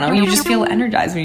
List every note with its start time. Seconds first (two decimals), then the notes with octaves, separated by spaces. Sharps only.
0.08 C4
0.17 G#3
0.27 F#4
0.36 D4
0.46 F4